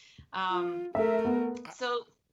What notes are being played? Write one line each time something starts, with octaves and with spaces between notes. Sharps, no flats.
F4
A3 A4 A#4 E5
B3